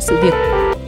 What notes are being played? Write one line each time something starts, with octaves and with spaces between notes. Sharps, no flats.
A#4
B4
A4
A#4
G4